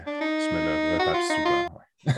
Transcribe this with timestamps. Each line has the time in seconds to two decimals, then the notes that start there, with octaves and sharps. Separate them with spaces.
0.07 D4
0.21 D#4
0.99 F#4
1.14 F4
1.30 D#4
1.45 F4